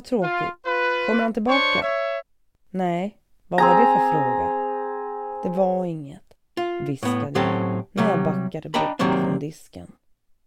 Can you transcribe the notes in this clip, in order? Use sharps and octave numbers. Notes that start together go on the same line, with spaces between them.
F4
F4 B4
D4 C5 C#5 C#6
C#5 E5
C4 G#4 A#5
F4
A2 B3
A2 F#3 C4 C#4 G4 A4
C3 F#3 G3
D4 D#5 G5 A#5 B5
C3 D#3 F#3 A#3 C4 D4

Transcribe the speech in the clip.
tråkigt. Kommer han tillbaka? Nej, vad var det för fråga? Det var inget, viskade jag när jag backade bort från disken.